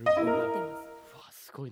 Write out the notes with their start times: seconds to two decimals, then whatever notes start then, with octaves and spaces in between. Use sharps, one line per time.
0.06 D#5
0.17 E4
0.27 A#4